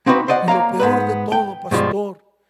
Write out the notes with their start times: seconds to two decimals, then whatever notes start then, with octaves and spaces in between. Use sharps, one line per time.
0.06 A#3 C4 D#4 F#4 B4
0.28 C5 D5 D#5 F#5
0.48 A#3 C#5 F5 A#5
0.80 G#2 B3 B4
1.32 G5
1.71 G2 B2 F3 G#3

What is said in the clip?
Y lo peor de todo, pastor,